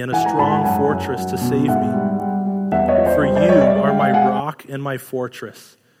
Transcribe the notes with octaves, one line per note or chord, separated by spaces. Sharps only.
E3 F#5 G#5
G#5 A#5
G#2 A5 B5
F#5 G#5
F#2 F#5 G#5
F#2
F#3
B2
G#2 E5 F#5
G3
G3
G3
E2 E5 F#5
C#5 D#5
F3
C5 D5
G3 C5
C5 D5
G3 C#5 D#5
D5 E5
G#3
F5 G5
G#3 F5 G5
F#5 G#5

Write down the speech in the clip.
and a strong fortress to save me. For you are my rock and my fortress,